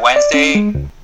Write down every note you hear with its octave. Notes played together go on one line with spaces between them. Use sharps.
D5
C#4
G#3
C#2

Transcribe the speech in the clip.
Wednesday,